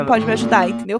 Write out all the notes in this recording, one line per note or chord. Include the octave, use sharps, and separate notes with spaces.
A2
D#3
B2
A2
A#2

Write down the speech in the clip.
Ela- pode me ajudar, entendeu?